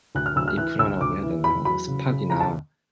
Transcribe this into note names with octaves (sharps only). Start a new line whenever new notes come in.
D2 F#6
F6
D2 E6
F6
E3 F#6
D2 E6
D2 D6
E3
E2 B5
F#3 B5
C#3
C#3
E2 A#5
A5